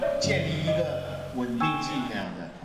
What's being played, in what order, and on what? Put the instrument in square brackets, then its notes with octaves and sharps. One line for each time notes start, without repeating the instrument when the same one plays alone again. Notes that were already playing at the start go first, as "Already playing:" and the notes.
[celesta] C#5 D5 E5
[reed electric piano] F#2 C#3
[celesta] D#5
[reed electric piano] G5 G#5 C#6 [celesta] E6 E7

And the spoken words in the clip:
建立一个稳定剂那样的。